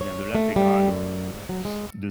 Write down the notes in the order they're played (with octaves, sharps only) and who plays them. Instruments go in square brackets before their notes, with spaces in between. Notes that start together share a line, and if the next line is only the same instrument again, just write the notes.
[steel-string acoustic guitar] C#5
A3
G3
F#2
G#2
F#3
G#3